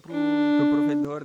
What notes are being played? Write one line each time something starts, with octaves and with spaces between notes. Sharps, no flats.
D4